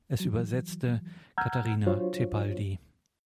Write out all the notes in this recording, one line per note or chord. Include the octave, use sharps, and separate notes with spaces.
E3 F#3
F#5 A#5 E6 F6 G6 G#6
F#3 D4 F4 F#4 C5 C#5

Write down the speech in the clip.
Es übersetzte Katharina Tebaldi.